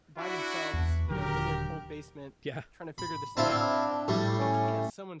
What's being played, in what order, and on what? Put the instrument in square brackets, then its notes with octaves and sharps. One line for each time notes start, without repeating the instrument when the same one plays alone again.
[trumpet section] D4 E4 F#4
[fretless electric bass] E2
[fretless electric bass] D#1 D3 F#3 [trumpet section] G4 A#4
[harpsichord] B5
[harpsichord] C4 E4 F4 [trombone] D4
[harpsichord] A2 G3
[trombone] C#4